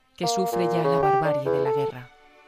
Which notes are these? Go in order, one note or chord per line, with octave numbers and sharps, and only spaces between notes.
A#3
A#2
C#3
G4
D4
E2
A4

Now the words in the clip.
que sufre ya la barbarie de la guerra.